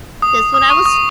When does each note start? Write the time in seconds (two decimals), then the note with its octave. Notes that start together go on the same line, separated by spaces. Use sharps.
0.22 D#6
0.54 D#6
0.70 C#6
0.86 D#6